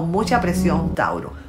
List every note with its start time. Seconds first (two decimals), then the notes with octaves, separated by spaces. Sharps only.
0.12 F1 D#2 C#3 F3
0.51 F#3